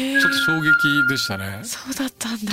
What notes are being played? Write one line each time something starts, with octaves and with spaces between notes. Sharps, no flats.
G#6
F6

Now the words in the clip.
ちょっと衝撃でしたねそうだったんだ。